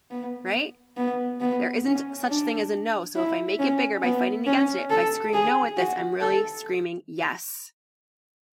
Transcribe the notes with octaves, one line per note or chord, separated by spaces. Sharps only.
B3
B3
B3
C#4
D4
E4
C#4
B3
C#4
A4
G#4
F#4
A4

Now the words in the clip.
Right? There isn't such thing as a no. So if I make it bigger by fighting against it, if I scream no at this, I'm really screaming yes.